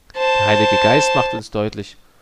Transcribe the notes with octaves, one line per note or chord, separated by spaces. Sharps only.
C5 A5